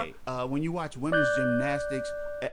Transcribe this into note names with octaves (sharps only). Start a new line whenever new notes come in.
D5 F#6 G6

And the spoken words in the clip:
okay. Uh, when you watch women's gymnastics uh,